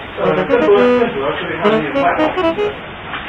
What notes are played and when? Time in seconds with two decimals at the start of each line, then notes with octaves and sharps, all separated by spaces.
0.25 F#3
0.37 F#3
0.49 C#4
0.61 D#4
0.73 B3
1.64 G#3
1.70 A3
1.95 C#4
2.18 D#4
2.37 F#4
2.42 E4
2.57 G#4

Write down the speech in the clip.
呃，更多更主要是对他的那种外包什么的，